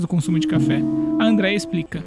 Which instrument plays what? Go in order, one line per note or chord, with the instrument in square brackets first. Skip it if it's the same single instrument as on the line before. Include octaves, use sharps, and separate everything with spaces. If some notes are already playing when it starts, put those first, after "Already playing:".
[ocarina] D#4
[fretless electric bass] C#3 A#3 C#4 [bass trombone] E4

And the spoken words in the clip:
do consumo de café. A André explica.